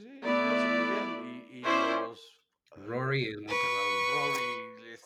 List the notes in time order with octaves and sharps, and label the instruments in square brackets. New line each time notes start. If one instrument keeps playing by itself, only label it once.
[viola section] A3 B3 E4 D5
C#4 E4 C5 D5
[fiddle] B4 C#6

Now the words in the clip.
sí. Y lo hace muy bien. Y, y los. Rory es muy cagado. Rory es